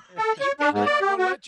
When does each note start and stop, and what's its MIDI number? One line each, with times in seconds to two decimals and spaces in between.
0.18 0.32 69
0.40 0.52 73
0.60 0.69 62
0.72 0.85 44
0.86 0.99 74
1.01 1.14 67
1.18 1.32 66